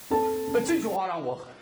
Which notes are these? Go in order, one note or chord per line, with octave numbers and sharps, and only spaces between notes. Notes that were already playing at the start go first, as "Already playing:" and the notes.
C4 A4 A5
C#3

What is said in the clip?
那这句话让我。